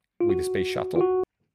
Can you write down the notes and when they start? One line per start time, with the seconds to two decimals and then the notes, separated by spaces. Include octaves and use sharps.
0.21 F4
0.30 F#4
0.96 F4
1.01 F#4